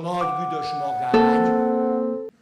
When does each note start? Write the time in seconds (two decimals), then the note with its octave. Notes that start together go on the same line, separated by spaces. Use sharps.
0.21 F#5 D6
1.14 A#3 C4 A4